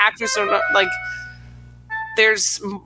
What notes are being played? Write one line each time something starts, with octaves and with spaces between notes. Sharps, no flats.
C5
D#5
E5
F#5
A5